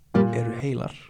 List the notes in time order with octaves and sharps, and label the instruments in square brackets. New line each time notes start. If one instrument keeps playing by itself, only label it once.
[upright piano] A#2 [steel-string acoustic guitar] G3 A#3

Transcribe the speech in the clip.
eru heilar